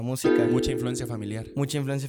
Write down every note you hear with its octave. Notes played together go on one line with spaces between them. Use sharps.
B3 D#4 F4 G4 A4 B4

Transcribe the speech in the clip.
música. Mucha influencia familiar. Mucha influencia